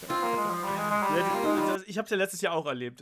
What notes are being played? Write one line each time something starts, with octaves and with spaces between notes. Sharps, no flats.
C4 F4
A#3
G#3
F3
G3
G#3
G#3
G3
G3 G4
A#3 F4
G#3 D#4
G3 F4